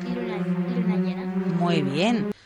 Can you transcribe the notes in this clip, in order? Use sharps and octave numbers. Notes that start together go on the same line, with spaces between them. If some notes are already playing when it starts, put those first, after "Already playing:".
Already playing: F3 F#3
F#3
G3
G#3